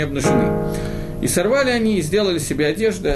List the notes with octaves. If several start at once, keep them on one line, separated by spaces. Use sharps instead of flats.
D#3 F3 G#3 G#4